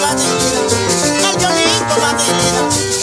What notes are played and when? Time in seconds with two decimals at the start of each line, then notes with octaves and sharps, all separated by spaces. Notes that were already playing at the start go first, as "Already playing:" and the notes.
Already playing: G3
0.09 C3
0.24 F3
0.40 C4
0.56 G3
0.71 A#3
0.87 F3
1.02 D4
1.19 G3
1.34 F3
1.50 E4
1.65 A#2
1.81 A#2
1.97 A#3
2.12 A#2
2.28 F3
2.44 F3
2.59 D4